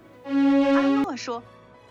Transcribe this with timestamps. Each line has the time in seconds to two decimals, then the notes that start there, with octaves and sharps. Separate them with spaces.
0.23 C#4